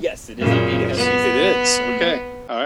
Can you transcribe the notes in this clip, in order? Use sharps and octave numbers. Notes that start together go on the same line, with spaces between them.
F#2 A#2 C#3
B3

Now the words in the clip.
Yes, it is on Game Yes, Pass PC. It is. Mhm. Okay. All right.